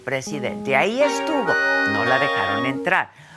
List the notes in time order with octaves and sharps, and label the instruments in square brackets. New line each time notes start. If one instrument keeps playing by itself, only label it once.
[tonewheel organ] G#3
[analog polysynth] C#4 A#4 [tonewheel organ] G4 [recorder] A#5
[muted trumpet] D#5 [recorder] F#6
[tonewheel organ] F5 G5 A6 [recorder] C#6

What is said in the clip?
presidente. Ahí estuvo, no la dejaron entrar.